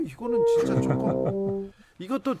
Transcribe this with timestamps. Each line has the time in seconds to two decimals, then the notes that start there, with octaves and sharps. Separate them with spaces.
0.22 A#4
0.60 C2
1.26 G3